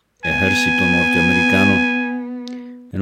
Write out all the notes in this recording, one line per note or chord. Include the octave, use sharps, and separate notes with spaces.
B3 G#5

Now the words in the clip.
ejército norteamericano en